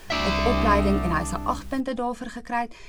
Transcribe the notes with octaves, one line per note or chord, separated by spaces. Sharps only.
C2 D4 E5